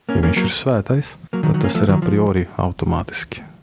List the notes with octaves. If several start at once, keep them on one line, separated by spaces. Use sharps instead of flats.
A#3 C#4
A#3 C#4
F#3 A#3
F#3 A#3
D#3 F#3
D#3 F#3
A#3 C#4
F3 A3
D#3 F#3
F3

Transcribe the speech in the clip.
Ja viņš ir svētais, tad tas ir a priori automātiski.